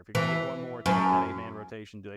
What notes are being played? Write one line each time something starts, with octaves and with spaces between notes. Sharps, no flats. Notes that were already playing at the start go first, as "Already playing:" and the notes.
E3
F#2